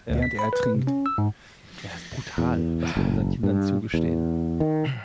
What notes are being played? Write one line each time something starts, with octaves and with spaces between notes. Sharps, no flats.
D2
B6
B5
B4
C3
C#4
E6
G#2
E2
F#1
G2
E2
D#3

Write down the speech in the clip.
während er ertrinkt. Ja, ist brutal, was wir unseren Kindern zugestehen.